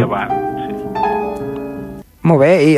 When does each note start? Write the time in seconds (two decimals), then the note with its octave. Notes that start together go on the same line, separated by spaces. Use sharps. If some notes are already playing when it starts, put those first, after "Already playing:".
Already playing: C#2 B2 F#3 F4 F5
0.12 C#2
0.30 D#3 G4 G5
0.48 C3
0.67 G#3
0.85 C2
0.95 A5
1.03 A3 G#4 G#5
1.22 D4
1.40 C#3
1.59 D4
1.76 C2